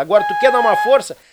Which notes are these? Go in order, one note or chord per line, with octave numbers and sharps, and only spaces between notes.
G#5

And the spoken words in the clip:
Agora tu quer dar uma força,